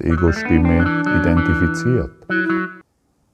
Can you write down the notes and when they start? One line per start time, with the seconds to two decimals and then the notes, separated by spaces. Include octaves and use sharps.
0.09 E3
0.18 F#3
0.28 G3
0.36 A3
0.45 B3 D4
0.65 C4
0.80 F#3
0.86 E3
1.06 F#3
1.37 E3
2.30 F#3 E4
2.44 E4
2.50 F#3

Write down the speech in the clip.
Ego Stimme identifiziert.